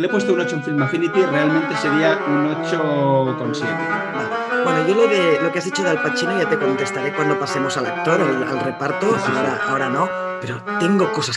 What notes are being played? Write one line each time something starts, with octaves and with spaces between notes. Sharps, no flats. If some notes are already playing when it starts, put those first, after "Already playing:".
B3
G#3
C4
C#4
D4
C#4
A3
G#3
G3
F#3
E3
D#3
D3
E3
E3
G#3
G3
A3
A#3
B3
C4
C#4
D4
C#4
B3
B3
A#3
G#3
G3
G3
G3
G3
F#3
F3
F3
E3
D#3
F3
F#3
G3
G3
G#3
A3
G#3
F#3
G#3
A3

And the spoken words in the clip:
le he puesto un 8 en Film Affinity, realmente sería un 8,7. Vale. Bueno, yo lo de lo que has dicho de Al Pacino ya te contestaré cuando pasemos al actor, al, al reparto. Sí, sí, ahora, sí. ahora no. Pero tengo cosas